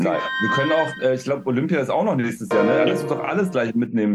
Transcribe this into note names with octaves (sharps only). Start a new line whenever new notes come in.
C6 G6 A#6
B2 D3 D#4 F4 A#4